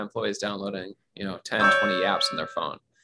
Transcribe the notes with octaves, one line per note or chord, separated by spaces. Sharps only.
C#5 D5 C#6 E6 G6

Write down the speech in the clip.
employees downloading you know 10, 20 apps on their phone.